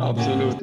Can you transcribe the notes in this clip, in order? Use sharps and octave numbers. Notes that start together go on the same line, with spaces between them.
F#2 C#3 F#3 A#3 C#4